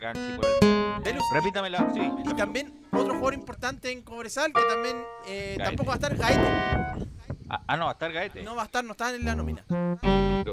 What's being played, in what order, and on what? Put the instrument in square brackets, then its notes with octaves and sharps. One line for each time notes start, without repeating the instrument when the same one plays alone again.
[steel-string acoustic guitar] B3
C#5
G#3
F3
A#5
[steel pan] A3 A#3 C4 D4 E4 D#5
C4 C#4 D#4 F4
D4
G3 C#4 G4 A#4 D#5 B5
E4
[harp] A#4 F5 D6
[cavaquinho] E4 C5 [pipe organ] G4 D#5 C6 [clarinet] F#5
[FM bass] D#2
F3
[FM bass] F#1 [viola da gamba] G3